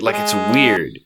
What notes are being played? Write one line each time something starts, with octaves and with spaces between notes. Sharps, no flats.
G3
G#3